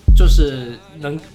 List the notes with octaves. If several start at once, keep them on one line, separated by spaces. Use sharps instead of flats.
F1